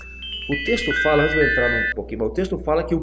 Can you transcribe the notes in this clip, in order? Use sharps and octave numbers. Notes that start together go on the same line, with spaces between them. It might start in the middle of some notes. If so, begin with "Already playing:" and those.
Already playing: E7
G7
F#7
E7
B6 D#7
C7 E7
D#7 F#7
F#6
G6
G6
B6
A6
G6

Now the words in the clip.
O texto fala, antes de eu entrar um pouquinho, mas o texto fala que o